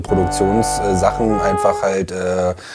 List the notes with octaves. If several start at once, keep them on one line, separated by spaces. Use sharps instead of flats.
G1 G2 D4 F#5
G#4